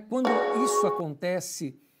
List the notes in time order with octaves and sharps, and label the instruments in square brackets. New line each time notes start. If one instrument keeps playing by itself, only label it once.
[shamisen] F#4 D5 [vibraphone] G#4 [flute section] G#5 C#6